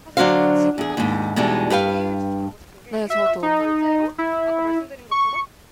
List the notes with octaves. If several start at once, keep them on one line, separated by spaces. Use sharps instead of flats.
D3 F#3 D4 F#4 C5 F5
E2 G#4
D#2 G#2
E2 B2 G3 G#3 D4 D#4
G2 G4 B4 F5
E5
D#4
E4
C#6